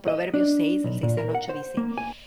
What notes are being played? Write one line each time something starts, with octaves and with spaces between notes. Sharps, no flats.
D#5
D4
B1
A#2
A#4
F#5
C5
A#3
G#5